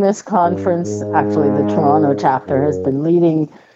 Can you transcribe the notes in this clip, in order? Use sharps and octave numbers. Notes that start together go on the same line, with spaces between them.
G2
G#2
F#2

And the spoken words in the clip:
this conference. Actually, the Toronto chapter has been leading